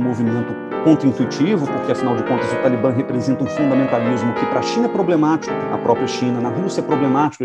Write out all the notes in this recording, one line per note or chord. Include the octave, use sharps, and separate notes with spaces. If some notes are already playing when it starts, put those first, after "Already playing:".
Already playing: D#3 G3 A#3 G#4 A#4
A#2 F#3 B3 D4
B2 G3 C4 D#4 G4 A4
D3 F3 A#3 D4
C3 F3 G#3 C4 D#4 G#4
G#4
G4
F3 A3 D4 G#4
A#4 C5
B4 C#5
C#5 D#5
E3 G3 B3 D#4
D#3 G3 B3 D#4
D#5
B2 G#3 C4 D#4 D5 E5
C#5 D#5
D5 E5
C5
B2 G#3 C#4 A4 B4
A4 B4
G#4 A#4
F3 A#3 C#4
B2 G#3 C#4
A#4
C3 D#3 G#3 C#4 G4 A4
B2 F#3 A#3 G4 A4
C3 F3 A#3 D#4
A#2 G3 C4 G4 A4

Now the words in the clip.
movimento contraintuitivo, porque afinal de contas o Talibã representa um fundamentalismo que para a China é problemático, na própria China, na Rússia é problemático.